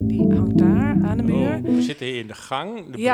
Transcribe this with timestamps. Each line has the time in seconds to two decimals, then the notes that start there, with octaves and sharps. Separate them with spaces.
0.01 A1
0.19 G2 E3 A3 E4
0.36 A1
0.55 G2 E3 A3 E4
0.73 A1
0.92 G2 E3
1.10 A1
1.27 G2 E3
1.46 B2
1.64 B3 E4